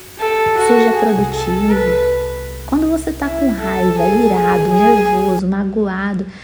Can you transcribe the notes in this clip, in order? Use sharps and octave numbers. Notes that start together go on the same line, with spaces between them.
A4
F#4
G#4
A4
B4
E4
A4
G#4
G#4
G#4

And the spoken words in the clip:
seja produtivo, quando você tá com raiva, irado, nervoso, magoado,